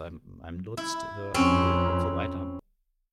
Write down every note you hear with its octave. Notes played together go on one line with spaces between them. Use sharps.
E4
F2 C4 C#4